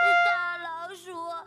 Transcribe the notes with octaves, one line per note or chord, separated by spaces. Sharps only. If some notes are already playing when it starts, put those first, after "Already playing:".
Already playing: F5